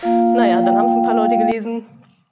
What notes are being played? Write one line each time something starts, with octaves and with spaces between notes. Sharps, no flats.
A#3 F4 F5
G5
F5